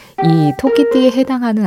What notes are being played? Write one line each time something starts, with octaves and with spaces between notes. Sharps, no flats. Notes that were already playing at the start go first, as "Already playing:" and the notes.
G4
A#4
C5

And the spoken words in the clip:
이 토끼띠에 해당하는